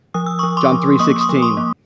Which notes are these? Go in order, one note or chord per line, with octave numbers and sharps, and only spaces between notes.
F3 D#6
E6
F3 C#6 D#6
C6 D6
F3
A#3 C#6 D#6
C#6 D#6
F3
C6 D6
A#3